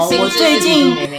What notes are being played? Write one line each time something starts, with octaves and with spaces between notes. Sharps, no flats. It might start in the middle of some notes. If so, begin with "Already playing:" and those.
F4